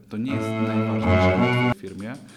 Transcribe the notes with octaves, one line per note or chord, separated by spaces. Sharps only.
A2
F#2
B2